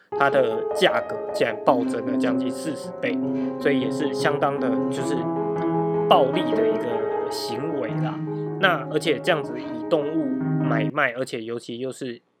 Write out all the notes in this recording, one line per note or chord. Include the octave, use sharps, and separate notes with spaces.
G#4
A3
G#4
D#5
D#5
G#4
D#5
G#4
C3
C4
C3
F#3
C4
F#3
F#3
C3
C#3
C4
C4
C#3
G#3
C#3
G#3
C4
C#3
E3
E3
G#3
E3
G#3
G#3
C#4
D#4
A3
A3
G#4
G#4
G#4
G#4
D#4
D#3
D#3
G#3
F#4
C#4
C#4
C#4
G#3
D#4
D#4
G#3
D#4
C3
D#3
D#4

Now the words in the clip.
它的价格竟然暴增了将近四十倍，所以也是相当的，就是暴利的一个行为啦。那而且这样子以动物买卖，而且尤其又是